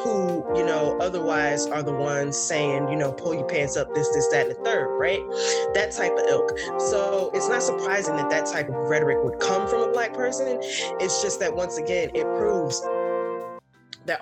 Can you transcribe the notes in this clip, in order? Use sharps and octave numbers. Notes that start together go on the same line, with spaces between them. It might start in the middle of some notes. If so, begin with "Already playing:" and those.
Already playing: A#3 G4 C5
A#3 D4 F4 A#4
A#2 A#3 D4
A#2 A#3 F4
A#3 D4 G4 C5
A#2 F3 A#3 G4 C5
A#3 G4 A#4
G3 C4 G4 A#4
G3 C4 A#4
A#3 D4 G4 A#4
F3 C4 G4
D3 F3 C4 G4
A#2 G3 D4
A#3 D4 A#4
C3 G3 C4 G4 A#4
C3 G3 D4
F3 C4 G4 A#4
A#3 F4 A#4
F3 A#3 F4
F3 A#3 F4 C5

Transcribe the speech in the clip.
who, you know, otherwise are the ones saying, you know, pull your pants up, this, this, that, and the third, right? That type of ilk. So it's not surprising that that type of rhetoric would come from a black person. It's just that once again, it proves that